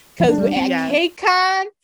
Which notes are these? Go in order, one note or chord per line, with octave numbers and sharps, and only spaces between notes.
F3
D4
G3
D4
C4